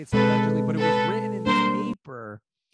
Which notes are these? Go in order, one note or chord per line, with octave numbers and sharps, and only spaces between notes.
B2 G#3 C4 A4 B4
A4 B4
G3 A#3 D4 A#4 C5